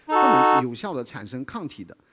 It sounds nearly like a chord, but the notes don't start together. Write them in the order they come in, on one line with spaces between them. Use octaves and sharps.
D#4 A4 F#4